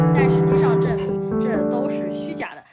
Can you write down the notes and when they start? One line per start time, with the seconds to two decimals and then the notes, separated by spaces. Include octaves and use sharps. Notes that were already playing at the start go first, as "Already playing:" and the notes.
Already playing: D3 E3
0.18 G3
0.52 G3
0.85 G3
1.09 G3
1.31 A3
1.54 D4